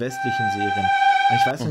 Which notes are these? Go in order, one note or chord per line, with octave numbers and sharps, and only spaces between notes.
G5